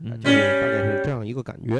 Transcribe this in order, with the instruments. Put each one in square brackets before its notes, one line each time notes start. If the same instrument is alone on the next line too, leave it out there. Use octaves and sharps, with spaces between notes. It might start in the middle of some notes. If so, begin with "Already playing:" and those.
[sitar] G3 C#4